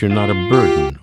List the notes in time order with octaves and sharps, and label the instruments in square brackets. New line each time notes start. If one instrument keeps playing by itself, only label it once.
[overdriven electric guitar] F4
[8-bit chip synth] G4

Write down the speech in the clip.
you're not a burden